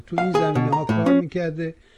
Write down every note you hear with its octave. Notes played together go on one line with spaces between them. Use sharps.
F5
G#4
B2
A#5
A2
C#4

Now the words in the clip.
تو این زمینه ها کار می‌کرده